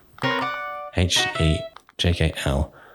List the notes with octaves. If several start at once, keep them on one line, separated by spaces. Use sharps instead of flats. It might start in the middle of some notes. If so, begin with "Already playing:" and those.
C4 A#4 B4 C#5
D5 F#5
D#4 F#4
E5